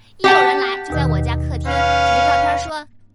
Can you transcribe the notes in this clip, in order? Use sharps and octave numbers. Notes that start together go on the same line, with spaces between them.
G4 F#5 A5
D#2 B2 D#3
C#4 B4 F5